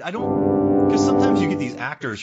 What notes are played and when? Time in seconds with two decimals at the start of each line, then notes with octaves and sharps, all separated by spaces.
0.18 G#1 C#2 G2 B3 D4